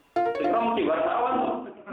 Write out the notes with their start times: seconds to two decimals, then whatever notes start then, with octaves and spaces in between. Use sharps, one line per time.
0.16 F4
0.25 A#4
0.35 C#5
0.44 F4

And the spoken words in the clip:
Sekarang mesti wartawan.